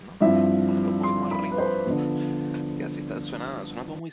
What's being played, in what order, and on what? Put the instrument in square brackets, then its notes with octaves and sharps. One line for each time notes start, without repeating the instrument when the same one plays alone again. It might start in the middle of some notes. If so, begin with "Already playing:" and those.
[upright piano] G2 F3 C4 E4 E5
C6
B5
B4
C5
D3 F3 B3